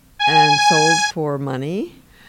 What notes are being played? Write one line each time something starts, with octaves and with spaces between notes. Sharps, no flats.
G#5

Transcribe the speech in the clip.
and sold for money